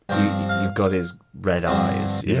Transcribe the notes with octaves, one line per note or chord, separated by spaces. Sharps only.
G2 F3 C4 G5
F5
G2 D3 F3 C4